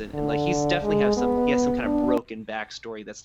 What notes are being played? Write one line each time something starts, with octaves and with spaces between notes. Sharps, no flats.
D3
G#3
B3
D4